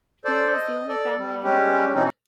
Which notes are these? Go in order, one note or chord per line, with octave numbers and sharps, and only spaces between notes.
A4 C5 D5
D#5
A4 D5
G3
G3 G#3 C#4 G4
B2 E3 C4 C#4 D#4